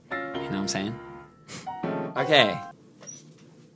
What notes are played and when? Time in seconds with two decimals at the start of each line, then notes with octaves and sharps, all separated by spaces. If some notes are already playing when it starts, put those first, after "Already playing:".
0.11 C#4 F4 E6 A6 A#6 C7
0.34 C#2 F4 A#4 G7
1.66 F#5 A#5
1.83 C3 D#3 F3 G#3 A3 C#4
2.16 B4 C5 F#5 G5 B5 C#6
2.36 F5 G5 C6 E6 G6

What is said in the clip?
know what I'm saying? Okay.